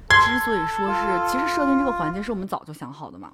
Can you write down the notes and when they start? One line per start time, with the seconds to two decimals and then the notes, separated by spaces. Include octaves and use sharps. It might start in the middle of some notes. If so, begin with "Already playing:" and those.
0.10 A4 C6 G#6
0.87 F4